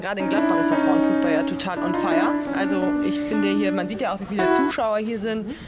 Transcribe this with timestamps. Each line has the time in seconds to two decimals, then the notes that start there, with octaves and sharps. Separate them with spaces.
0.20 C#4 D#4
0.36 D4 E4
0.54 D4 E4
0.72 C#4 D#4
1.77 D4 E4
1.94 D#4 F4
2.11 D4 E4
2.29 D4
2.47 C#4
2.64 D4
2.82 D4
3.33 D4
4.39 E4 F#4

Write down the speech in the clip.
Gerade in Gladbach ist der Frauenfußball ja total on fire. Also ich finde hier, man sieht ja auch, wie viele Zuschauer hier sind.